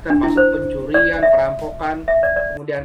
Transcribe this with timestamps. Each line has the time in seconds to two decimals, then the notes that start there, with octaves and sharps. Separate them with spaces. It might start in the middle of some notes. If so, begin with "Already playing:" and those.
0.10 D4
0.23 E4
0.37 C5
0.94 D5
1.23 E5
2.08 E5
2.23 D5
2.36 D5